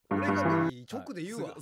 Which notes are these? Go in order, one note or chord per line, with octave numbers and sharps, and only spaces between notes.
G2
G2
E3